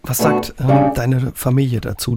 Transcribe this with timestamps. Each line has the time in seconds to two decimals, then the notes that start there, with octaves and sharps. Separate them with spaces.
0.19 B2 A3 D4 F#4
0.68 C#3 G3 D4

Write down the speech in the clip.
Was sagt ähm, deine Familie dazu?